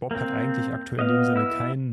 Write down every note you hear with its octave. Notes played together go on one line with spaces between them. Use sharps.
A#3 C4
B3 D#5 F5
E4 E6